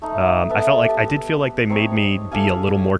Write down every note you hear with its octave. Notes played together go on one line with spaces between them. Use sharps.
A3 D#4
B3 E5 A5
G4 A5
C4 D#4 C#5
G4 A4 F5 G#5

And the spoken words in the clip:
Um, I felt like I did feel like they made me be a little more